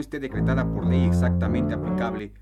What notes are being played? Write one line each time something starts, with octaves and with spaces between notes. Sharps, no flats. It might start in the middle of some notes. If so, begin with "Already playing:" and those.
A1
F2
D2
F#3